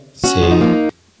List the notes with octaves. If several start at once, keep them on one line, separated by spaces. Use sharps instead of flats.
C#4 F#4
F3
D#4
A#3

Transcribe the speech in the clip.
se